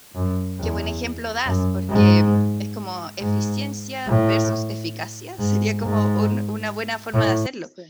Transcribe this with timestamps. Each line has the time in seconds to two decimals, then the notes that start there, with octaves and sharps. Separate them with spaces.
0.15 F#2
0.59 E2
1.46 F#2
1.90 G#2
3.21 G#2
4.08 A2
5.39 G#2
5.82 G#2
7.14 A2